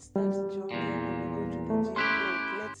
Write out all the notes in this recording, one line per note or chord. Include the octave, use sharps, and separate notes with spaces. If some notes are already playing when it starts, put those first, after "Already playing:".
G3
E2 A#2
A3
C#4 E4 G4 C6 F#6